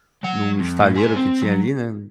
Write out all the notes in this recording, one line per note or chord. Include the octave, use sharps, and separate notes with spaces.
F#3 F#5
F2
A2
G#4 C5
C4
F#3